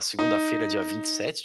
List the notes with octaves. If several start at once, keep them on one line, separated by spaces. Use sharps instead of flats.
D#4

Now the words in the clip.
segunda-feira, dia 27